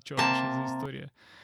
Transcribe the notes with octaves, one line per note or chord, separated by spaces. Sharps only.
C3 A#3 A5